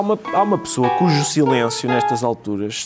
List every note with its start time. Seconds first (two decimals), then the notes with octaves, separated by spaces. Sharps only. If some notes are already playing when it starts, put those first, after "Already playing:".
0.25 E4 C#6
0.83 F#4 G4 B4 G#5
1.46 A4 A#4
1.88 G#4 F5 G#5 A5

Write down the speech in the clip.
uma, há uma pessoa cujo silêncio nestas alturas